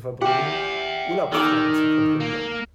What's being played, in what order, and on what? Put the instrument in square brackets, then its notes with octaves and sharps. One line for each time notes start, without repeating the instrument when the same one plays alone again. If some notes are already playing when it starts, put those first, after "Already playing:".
[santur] G4 [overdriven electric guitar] E5 F#5
[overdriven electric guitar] D#3 [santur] G#5 D6 E6
[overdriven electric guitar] A#3